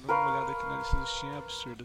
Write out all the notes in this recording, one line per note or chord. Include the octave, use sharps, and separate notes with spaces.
A#4 B4 F5 C#6